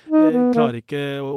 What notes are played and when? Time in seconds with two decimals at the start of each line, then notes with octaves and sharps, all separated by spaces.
0.09 D#4
0.31 B3
0.54 A#3